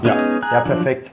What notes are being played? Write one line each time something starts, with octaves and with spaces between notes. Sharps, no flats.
G#3 B3 C#4 D#4 G#4
G#4 G#5 A#5 F#6
F3 F#3 D4